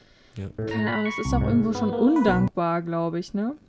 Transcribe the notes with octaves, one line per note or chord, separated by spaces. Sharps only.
A2
A#5
B5
C#6
C2
G#2
B3
A#3
B4
B1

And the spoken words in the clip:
ja. keine Ahnung, es ist auch irgendwo schon undankbar, glaube ich, ne?